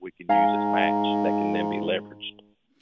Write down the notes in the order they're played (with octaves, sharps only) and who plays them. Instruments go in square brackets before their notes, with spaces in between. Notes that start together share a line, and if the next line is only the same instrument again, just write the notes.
[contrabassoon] G#2 [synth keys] F5 G#5 A#5